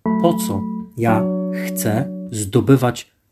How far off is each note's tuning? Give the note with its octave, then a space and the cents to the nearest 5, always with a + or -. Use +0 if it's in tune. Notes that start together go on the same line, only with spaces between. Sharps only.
F#3 +0 A3 +0 B5 -15
F#3 +0 D4 +0 C#5 +30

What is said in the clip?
po co ja chcę zdobywać